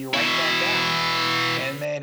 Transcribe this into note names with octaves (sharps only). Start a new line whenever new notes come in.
B2 E4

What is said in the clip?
you write that down. And then